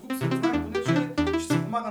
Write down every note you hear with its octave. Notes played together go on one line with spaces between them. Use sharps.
C4
C3 E3
C4
E4
E2 D4
G4
C3 E3 E4
D4
E2 D4
G4
E4
C3 E3 D4